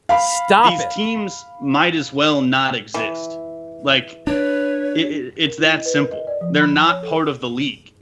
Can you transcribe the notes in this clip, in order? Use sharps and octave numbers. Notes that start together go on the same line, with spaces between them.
F5 B5
E3
D4 B4 C#5
A#4
E4
D#5
B4
A#4
D#5
D5
F3
B5
A5
C#5
A4